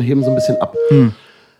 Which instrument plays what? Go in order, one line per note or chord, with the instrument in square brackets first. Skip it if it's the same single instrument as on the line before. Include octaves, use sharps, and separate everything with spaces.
[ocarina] D#5
A#4